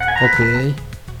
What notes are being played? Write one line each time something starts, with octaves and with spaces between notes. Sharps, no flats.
F#5
G#5
A#5
B4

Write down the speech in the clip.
Ok.